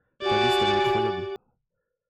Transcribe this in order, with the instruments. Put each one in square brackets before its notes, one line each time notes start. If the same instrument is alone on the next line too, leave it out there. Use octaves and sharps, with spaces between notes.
[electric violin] F#4 D5 [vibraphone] G4 G#5